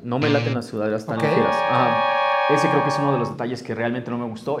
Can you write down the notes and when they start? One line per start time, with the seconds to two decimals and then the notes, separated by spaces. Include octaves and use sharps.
0.22 A#2
1.17 C#5 D5 G5 G#5 A#5 C#6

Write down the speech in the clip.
No me laten las sudaderas tan ligeras. Ajá. Ese creo que es uno de los detalles que realmente no me gustó.